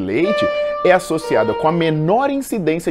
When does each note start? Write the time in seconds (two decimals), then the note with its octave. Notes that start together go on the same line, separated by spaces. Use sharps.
0.24 D5
1.22 A#4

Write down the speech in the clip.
leite é associada com a menor incidência